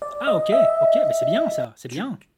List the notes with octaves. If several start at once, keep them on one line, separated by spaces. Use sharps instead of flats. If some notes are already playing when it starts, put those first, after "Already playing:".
D5
D#5
E5